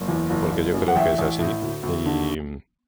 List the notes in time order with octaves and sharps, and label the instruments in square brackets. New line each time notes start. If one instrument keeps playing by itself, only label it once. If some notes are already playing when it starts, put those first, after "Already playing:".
Already playing: [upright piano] F#1
E2
F#1
F#1
F#2
F#5
A1 E5 G5
A1
A2
D2
D2
D3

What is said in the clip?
porque yo Sí. creo que es así y